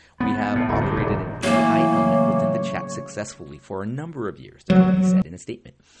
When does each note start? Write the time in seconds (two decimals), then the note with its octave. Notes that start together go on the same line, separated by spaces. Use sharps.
0.20 B3
0.55 A2
0.68 D1
0.81 G2
0.96 D#1
1.43 A2 C#3 E3 F#3 A#3 C#5
4.70 F#3